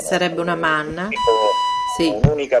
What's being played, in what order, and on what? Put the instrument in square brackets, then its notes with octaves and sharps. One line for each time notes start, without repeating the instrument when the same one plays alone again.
[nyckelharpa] B5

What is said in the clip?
Che sarebbe una manna. Unico, sì. Un'unica